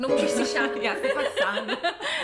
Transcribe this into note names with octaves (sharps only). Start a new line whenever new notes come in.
A#3 G#4 B4 C#5 D5